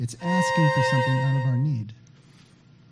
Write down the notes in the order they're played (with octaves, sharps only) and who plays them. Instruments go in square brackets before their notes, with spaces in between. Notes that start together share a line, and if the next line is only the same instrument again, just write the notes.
[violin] C5 A#5